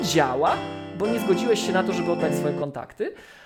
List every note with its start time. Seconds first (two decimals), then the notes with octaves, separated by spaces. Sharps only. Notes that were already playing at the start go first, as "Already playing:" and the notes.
Already playing: E2 E3 F4 A4
0.47 G2 E3 E4 G4
1.04 A2 F3 D4 F4
1.19 C4 E4
1.33 C4 E4
1.62 A2 F3
1.91 A3 C4
2.20 F2 D3 F3